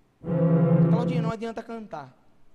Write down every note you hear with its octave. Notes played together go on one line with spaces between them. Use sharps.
C#3 E3 F3